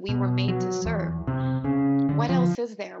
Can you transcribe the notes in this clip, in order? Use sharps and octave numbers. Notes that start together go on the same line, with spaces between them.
B2
F#3
E2
C3
C#3
D3
F3